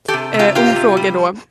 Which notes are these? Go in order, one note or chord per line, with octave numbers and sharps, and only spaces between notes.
G4 A4
C3
C3
F4 G4
C3 F4 G4
C3
G3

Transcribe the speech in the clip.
Eh, och hon frågar då,